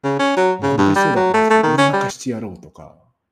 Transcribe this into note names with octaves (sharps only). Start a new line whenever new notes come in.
C#3
C#4
F#3
C#3
G2
G3
F#3
A3
A3
D#3
C#4
G3